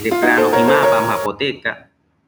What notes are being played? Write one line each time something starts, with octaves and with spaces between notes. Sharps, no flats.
F4
D#4 F#4
A4 C5
A#4 C#5
A4 C5
A#4 C#5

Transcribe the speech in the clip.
de planos y mapas, mapoteca,